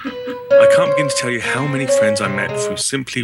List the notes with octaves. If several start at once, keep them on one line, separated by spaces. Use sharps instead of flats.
B4
C#4
C5
A#3
C4
C#4
C3
G#3